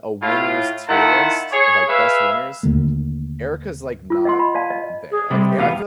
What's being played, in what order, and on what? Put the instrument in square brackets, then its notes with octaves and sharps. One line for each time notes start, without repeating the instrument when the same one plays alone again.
[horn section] A2 F4
D#3 E4 F4 F#5 A5
G#4 C#5
G#3 B4 E5 F5
[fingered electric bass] D#2 D3 A3 A#3
[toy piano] F4 E6
D#5 F#5 C6
B5
D5 F5 A5
D#5
[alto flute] G#4
[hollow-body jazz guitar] C3 G3 G#3
[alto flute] G4
[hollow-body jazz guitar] E2 B3 F5